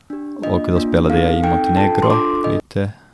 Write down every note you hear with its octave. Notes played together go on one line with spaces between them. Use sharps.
D4 G4
A#3 D4 F4 D#5
A#3 D4 F4
C4 D#4 A4 F5
C4 D#4 A4 G5
G5
D4 F4 A4 A5
C6
D4 F4 A4 D6
D4 A4 D#5